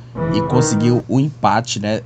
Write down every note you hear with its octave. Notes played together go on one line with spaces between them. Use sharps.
F1 F2 C#3 E3
D#3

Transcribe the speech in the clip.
e conseguiu o empate, né?